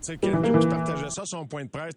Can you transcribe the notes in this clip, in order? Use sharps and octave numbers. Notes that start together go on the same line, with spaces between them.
G3
E3
A#3
E3